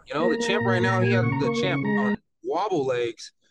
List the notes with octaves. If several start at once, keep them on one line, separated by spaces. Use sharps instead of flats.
A#3 A#5
A#3
A#2
A#2
A#3 G#5
F#5
C#3 C#6
A#5
A#3 C#6
C#3
G#3 A#5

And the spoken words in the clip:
You know, the champ right now, he had the champ on wobble legs.